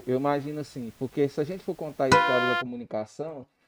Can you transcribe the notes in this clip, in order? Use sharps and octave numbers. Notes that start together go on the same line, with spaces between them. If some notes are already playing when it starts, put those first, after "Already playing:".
F4 B4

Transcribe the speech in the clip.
Eu imagino assim, porque se a gente for contar a história da comunicação,